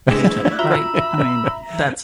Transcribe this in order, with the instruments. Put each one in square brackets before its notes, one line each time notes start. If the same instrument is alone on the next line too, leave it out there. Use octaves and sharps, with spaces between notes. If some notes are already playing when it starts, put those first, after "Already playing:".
[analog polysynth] G#3 [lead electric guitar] A3 [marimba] D4 G#4 G5 [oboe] E4
[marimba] F4 F#4 [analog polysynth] E5 A#5 [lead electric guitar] B5 [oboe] E6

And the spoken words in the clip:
agent, right? I mean, that's